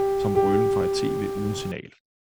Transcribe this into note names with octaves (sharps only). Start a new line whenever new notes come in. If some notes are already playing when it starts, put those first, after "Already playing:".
Already playing: G4
G4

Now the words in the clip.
som brølen fra et tv uden signal.